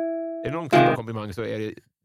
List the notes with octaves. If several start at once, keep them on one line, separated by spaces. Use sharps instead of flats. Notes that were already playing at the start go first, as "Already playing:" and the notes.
Already playing: E4
C3 D#3 G#3 F4